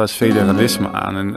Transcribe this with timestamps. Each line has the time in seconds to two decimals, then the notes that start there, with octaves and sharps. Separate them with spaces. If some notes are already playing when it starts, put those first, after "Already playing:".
0.22 C4
0.31 F#4
0.40 G3
0.49 C#4
0.58 C#5